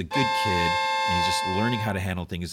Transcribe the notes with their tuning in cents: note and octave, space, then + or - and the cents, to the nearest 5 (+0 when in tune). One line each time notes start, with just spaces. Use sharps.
C5 +30 A5 +0